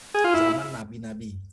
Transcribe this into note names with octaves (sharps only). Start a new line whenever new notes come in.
G#4
F4
E4